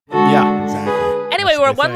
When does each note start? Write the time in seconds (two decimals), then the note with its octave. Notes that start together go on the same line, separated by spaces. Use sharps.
0.10 D3 G#3 D4 F#4 A4
0.85 G#4 B4